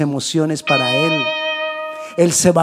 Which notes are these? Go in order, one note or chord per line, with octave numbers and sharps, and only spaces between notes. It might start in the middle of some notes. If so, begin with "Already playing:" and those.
D#4 D#5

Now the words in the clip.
emociones para Él. Él se va